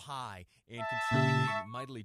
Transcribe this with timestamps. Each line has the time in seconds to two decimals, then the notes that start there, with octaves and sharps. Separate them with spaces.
0.80 E5 A5
1.11 A#2 C#3 G4
1.48 C#6